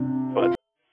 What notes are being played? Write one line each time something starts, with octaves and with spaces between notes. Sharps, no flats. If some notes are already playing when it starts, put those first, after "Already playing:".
Already playing: C3 D4
F4